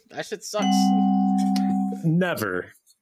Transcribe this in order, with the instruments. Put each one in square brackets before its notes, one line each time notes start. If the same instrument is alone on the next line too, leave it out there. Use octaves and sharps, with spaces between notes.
[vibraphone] G3 C4 F#5